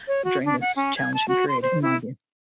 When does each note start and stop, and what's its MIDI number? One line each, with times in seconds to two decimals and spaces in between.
0.08 0.24 73
0.25 0.38 66
0.45 0.56 62
0.61 0.72 78
0.76 0.95 61
0.97 1.14 92
1.14 1.27 81
1.28 1.45 66
1.48 1.57 84
1.62 1.81 72
1.82 1.96 64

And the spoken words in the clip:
during this challenging period, in my view.